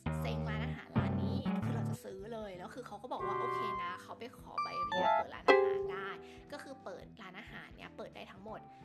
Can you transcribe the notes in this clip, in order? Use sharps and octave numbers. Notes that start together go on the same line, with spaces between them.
D#2
F#2 C3 G3 A3
F#3 G#3
A2 D3
B2 F#4 G4 C6
D6
F2 F#3 A5
E5 F5 G#5
G4 G#4 C5